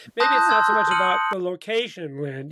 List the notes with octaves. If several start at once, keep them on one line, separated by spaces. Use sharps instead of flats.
A5 C6 D#6 F#6 G6 A#6
C6 E6 G6 G#6
C6 D#6 F6 C#7 D#7 F#7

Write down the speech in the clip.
Maybe it's not so much about the location, Lynn.